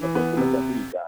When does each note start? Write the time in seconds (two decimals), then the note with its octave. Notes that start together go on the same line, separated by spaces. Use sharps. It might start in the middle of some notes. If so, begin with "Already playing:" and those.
Already playing: E3
0.15 B3
0.37 C3